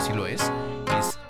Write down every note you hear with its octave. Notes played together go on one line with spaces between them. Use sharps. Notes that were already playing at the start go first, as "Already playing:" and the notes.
Already playing: B2 G#3 C#4
B2 G#3 C#4
F3 G#3 C4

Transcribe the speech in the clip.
sí lo es? Es,